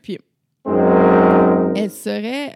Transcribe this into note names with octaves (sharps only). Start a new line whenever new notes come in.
F#2 G#3 C4 D#4 A#4